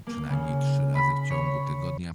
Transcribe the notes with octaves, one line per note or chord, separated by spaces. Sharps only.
A#3
C#3
B5
C#5